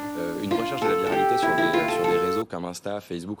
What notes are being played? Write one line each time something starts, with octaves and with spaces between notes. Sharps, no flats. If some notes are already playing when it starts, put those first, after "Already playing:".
Already playing: D4
F4
A4
A4
G4
E4
E4
F4
A4
A4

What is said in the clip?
euh, une recherche de la viralité sur des euh, sur des réseaux comme Insta, Facebook,